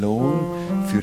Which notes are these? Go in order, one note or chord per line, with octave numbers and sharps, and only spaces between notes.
F3
G3